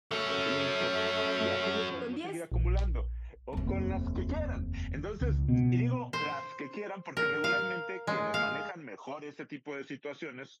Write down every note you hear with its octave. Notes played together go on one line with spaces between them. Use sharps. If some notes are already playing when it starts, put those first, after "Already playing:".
F#3 A3 C#4
A#1
F1 D#2
C#2
B2
C5
A#4
F5
G#3
F5